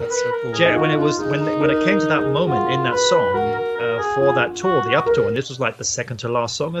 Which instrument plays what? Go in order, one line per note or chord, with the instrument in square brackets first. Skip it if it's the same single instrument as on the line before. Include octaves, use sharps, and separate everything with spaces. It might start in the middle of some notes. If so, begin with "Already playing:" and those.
Already playing: [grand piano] A#4
[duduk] B4
A#4
G#4
[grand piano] D#4
[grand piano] F4 [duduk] F#4
[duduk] F4
[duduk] D#4 [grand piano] G#4
[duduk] D#4
[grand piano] A#4
A#4
G#4
[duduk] F4 [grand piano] F#4
[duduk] B4
[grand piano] F#4 [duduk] A#4
[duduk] A#4
A#4
G#4
[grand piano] F4 [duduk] G#4
[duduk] F#4
F#4
[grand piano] A#4